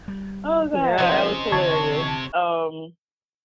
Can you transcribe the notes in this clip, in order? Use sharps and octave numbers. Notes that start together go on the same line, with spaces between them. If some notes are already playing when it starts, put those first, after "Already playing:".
G3
C3 F3 C#4 D#4 C5
D3 E3 A5 C#6 G#6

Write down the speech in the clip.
Oh god, yes. that was hilarious. Um,